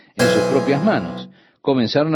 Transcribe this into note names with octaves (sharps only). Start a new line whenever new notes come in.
B1 E3 C5 G#5